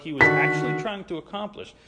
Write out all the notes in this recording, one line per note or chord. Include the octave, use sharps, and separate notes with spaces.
D3 D#3 F#4 A4 B6